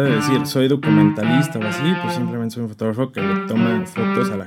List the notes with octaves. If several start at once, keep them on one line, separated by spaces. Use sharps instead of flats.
D3
D#3
E3
F3
G3
F#3
G3